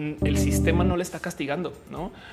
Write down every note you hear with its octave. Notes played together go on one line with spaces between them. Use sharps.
D#2 B2 G3 D4